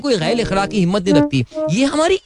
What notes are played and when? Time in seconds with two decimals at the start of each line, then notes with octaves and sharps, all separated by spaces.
0.20 D#2 D#3 A#3
1.09 D4
1.54 D#4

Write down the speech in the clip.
कोई गैर अखलाकी हिम्मत नहीं रखती। ये हमारी